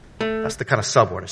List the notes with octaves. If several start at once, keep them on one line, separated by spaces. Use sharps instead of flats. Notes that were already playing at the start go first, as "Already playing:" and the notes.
A3